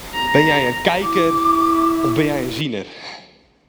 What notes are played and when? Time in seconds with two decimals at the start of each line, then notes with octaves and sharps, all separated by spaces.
0.14 A#5
1.03 E4 D6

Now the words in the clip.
ben jij een kijker of ben jij een ziener?